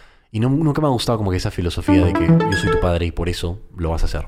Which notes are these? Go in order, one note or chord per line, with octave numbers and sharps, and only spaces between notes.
D4
G2
E4
E3
A4
G#6
A4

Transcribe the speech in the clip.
Y no, nunca me ha gustado como que esa filosofía de que yo soy tu padre y por eso lo vas a hacer.